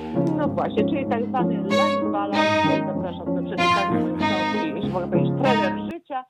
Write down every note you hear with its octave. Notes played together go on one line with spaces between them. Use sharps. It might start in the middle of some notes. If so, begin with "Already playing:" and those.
Already playing: D#2
C#3 F3 C#4
G#1
G#2 F3 C#4
G#2
F3 C#4
G#2 C#5
G#3 D#4
G#2 D#4
D#3 C#4
F2
F3 C#4
F2 F4
F3 A#3 D#4
G#1 D#4
G#2 G#3
C#2
C#3 F3 C#4
G#2 D#4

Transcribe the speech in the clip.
No właśnie, czyli tak zwany life balance. Mhm. Zapraszam do przeczytania mojej książki, jeśli mogę powiedzieć, Trener Życia.